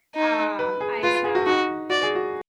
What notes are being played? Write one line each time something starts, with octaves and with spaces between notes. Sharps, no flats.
D#4
B4
G#4
F4 B4
G#4
F#4
D#4 F#4
F#4 D5
G#4
F#4